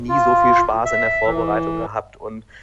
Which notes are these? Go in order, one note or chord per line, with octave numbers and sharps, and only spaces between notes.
F4
E5
E3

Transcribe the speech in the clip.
nie so viel Spaß in der Vorbereitung gehabt und